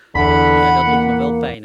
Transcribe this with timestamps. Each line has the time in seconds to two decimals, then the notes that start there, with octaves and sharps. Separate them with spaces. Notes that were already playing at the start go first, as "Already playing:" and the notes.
0.15 E2 D3 F#5 B5
0.86 A#3